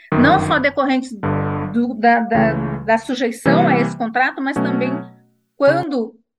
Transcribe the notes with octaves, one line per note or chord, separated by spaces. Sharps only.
G1 F#2 D#3
G1 G2 D3
C#2 C#3 E3 A3
C3 E3 G3 A#3
B2 F#3 A3 C#4 F#4
C#3